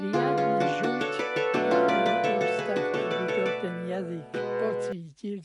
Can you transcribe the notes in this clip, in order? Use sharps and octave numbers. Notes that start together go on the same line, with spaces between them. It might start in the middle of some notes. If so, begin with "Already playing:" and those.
Already playing: D4
D3 G#3 B3 F4 G#4
C#4 F4
D4 F#4
D4 F#4
A4 C#5
B4 D5
A4 C#5
B2 F#3 A3 D4
C#4 F4
B4 D5
B4 D5
A4 C#5
F#4 A4
G#4 B4
D4 F#4
B2 A3 A4 C#5
B4 D5
A4 C#5
B4 D5
B2 G#3 B3